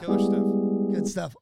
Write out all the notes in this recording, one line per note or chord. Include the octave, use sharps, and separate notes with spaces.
G3 G#3 B3 E4 G4 G#4